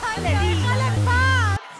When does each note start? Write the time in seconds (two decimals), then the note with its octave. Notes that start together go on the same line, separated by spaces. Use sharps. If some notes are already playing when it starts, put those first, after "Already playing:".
0.17 E2
0.28 F#2
0.40 E2
0.51 F#2
0.62 G#2
0.79 A2
0.96 G#2
1.05 F#2
1.14 E2
1.22 F#2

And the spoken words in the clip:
le digas.